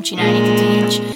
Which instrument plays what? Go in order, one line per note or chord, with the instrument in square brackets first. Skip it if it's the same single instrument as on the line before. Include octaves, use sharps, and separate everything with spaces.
[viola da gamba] A#2 G#3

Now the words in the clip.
csinálni, tehát hogy nincs